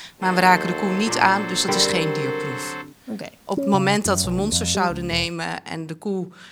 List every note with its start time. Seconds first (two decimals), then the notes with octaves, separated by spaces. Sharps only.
0.21 D#2 F#3 A4 C5
1.07 A#2 D4
1.68 D3 G3 C4 A#4
3.57 C#4
3.74 C#3
4.06 F#2
4.24 B1
4.38 D2
4.52 F2
4.75 G3
4.90 C#2
5.11 F1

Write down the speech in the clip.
Maar we raken de koe niet aan, dus dat is geen dierproef. Okay. Op het moment dat we monsters zouden nemen en de koe,